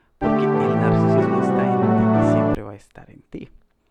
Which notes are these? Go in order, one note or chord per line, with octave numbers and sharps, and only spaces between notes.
D3 A3 G4
A2 E3 A3
A2 E3 A3
C3 G3 F#4
B2 G3
A2 F#3 A3
A2 E3 A3 D4